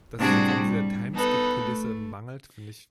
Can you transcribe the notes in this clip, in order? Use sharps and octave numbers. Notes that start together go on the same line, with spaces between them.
A2 C3 G3 D4 F#4 G#4
G3
B3 D#4 A4 B4
A3